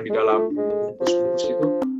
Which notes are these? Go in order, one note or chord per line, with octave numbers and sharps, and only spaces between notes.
G#3
A3
G#3
F3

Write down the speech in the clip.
di dalam bungkus-bungkus itu.